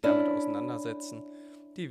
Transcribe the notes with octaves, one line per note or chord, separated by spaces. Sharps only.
C#4 D4 E4